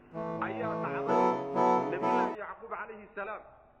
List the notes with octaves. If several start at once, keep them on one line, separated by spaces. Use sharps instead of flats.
E3 A3
A2
E3 A3
C#3
F#3 B3 E4 A4
C#3
F#3 B3 E4 A4
C#3
F#3 B3 E4 A4